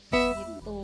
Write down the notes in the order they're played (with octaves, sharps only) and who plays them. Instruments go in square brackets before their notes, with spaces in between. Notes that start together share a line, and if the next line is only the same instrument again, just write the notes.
[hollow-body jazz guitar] B3 [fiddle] E5